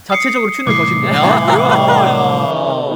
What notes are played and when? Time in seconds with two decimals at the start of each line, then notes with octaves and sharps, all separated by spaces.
0.10 D#6 C7 C#7
0.67 C2 A2 E3 D6 C7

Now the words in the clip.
자체적으로 tune을 거신 거예요. 와.